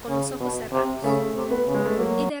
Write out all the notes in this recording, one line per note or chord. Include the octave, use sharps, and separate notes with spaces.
C#3
B2
C3
C#3 A3
C3
B3
C#3
G#3
A3
F#3 A#3